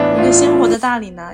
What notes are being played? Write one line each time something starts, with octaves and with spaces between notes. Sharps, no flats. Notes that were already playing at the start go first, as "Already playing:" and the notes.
Already playing: A2 E3 B3 D4 E4
A2 F4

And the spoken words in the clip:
一个鲜活的大理呢？